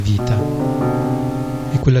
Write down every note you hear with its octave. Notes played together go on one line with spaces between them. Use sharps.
B2
D3
C3
B2
C3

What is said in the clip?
vita. È quella